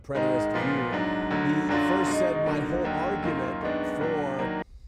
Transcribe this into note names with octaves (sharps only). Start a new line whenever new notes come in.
G#2 D#3 G#3
A#2 F3 B3 F4
G#2 F#3 D4
D2 D3 F#3
F#2 D3 F#3 D4 F4
B2 G#3 D#4
D3 F#3 A#3 D#4
D#2 D3 F#3
F#2 D#3 A#3 F4
F#2 D#3 G#3 B3 D4
A#2 F#3 D4
D#3 F#3 A#3 D4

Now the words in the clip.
preterist view. He first said, My whole argument for